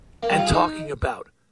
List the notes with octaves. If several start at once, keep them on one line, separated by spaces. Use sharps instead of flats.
A#3
G3
F4
G#4
D#4